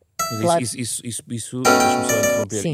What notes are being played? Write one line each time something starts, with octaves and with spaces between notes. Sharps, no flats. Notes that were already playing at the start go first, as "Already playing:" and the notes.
E5
B2 A3 C#4 G5
G5
D5
D5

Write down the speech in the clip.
Claro. Isso, isso, isso, isso deixe-me só interromper, Sim.